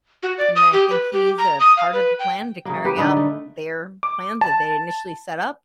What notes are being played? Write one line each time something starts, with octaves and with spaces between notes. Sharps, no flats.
F#4
D5
D#6
G4
B4
G4
A#5
D#6
F5
B4
G5
C#3 F#3 A#3
G4 B4
D3 D#3 D#4 B4
A3
D6
A5